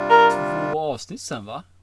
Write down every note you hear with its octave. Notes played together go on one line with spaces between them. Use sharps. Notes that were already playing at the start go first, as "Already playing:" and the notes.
Already playing: C3 G3 D4 F4
A#4